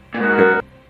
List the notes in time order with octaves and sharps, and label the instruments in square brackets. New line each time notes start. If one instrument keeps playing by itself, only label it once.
[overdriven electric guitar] A#2
[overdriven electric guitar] G#2 [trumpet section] B3 F#4 A#4